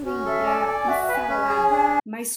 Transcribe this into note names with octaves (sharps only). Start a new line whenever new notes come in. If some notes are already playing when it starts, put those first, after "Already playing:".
C#4 F#4
A4 E5
D5 G#5
G#5
D5
G#5
F#4 E5
E5
B4
G#5
C#4
G#4
D4